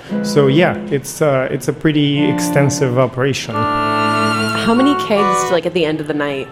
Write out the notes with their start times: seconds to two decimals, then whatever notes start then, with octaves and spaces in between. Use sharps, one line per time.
0.09 F2 G#3 B4
2.13 F3 D4
3.54 A2 A3 D4 F6
4.77 F#4
5.17 F#4 B4 D5